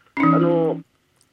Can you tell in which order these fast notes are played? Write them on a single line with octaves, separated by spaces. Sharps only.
C#4 D#4 E3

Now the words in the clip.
あの